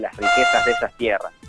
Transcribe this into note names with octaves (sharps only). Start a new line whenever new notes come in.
F5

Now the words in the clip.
las riquezas de esas tierras.